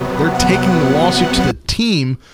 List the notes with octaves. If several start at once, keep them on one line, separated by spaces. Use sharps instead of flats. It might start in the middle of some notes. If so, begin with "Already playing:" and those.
Already playing: C3 F#3 B3
F#5